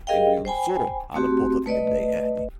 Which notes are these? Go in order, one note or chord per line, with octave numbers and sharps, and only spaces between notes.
G4 G#4 A#4 D#5 F5 G5
C5 G5 G#5 B5
A3 C4 F#4 G4
A3 B4 D5 D#5